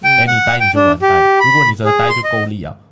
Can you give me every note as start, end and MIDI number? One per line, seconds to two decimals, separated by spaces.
0.04 0.23 79
0.27 0.56 78
0.60 0.71 79
0.75 0.92 62
1.02 1.39 67
1.40 1.70 83
1.85 2.09 68
2.09 2.21 84
2.24 2.44 75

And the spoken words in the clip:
哎，你带你就完蛋。如果你真的带就够力啊。